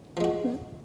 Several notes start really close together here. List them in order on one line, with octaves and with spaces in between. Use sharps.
F3 G#3 F#4